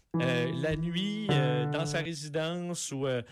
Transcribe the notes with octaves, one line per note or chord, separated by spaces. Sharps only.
E3
D3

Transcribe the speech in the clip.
euh, la nuit dans sa résidence ou